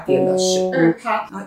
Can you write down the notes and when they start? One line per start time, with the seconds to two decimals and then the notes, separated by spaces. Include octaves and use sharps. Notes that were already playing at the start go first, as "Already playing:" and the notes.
0.08 F#3
0.75 E3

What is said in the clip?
跌了十二趴啊！